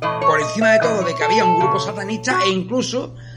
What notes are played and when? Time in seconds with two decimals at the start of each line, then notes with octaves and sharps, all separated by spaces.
0.02 A2 E3 D#5
0.21 C#5
0.41 D#5
0.61 E5
0.81 F#2 E3 D#5
1.01 C#5
1.21 A4
1.41 A4
1.60 F#2 C#3
2.31 F#4